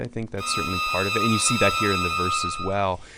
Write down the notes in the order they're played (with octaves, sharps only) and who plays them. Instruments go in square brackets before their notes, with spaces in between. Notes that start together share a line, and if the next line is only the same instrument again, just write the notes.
[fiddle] D#6 E6